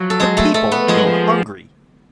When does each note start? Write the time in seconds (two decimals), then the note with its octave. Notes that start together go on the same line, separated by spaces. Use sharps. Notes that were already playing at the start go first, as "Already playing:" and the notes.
Already playing: F3 F#3
0.10 A4
0.20 G#3 G#4
0.37 A3 A4
0.54 A3 A4
0.72 B3 B4
0.88 F3 G#3 G#4
0.98 F#3
1.06 F3